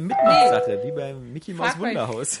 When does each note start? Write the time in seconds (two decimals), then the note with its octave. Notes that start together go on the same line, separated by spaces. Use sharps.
0.11 G5
0.19 E5
0.26 E6
0.34 F#5
0.41 B4